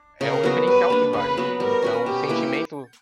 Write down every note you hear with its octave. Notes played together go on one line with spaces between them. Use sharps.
C#3 A#4
F#3 B3 F#4
G3 B4
A#3 D4
C#3 B4
F#3 B3 F#4
G3 A#4
C#4 F#4 B4
B2 G4
A#3 E4 B4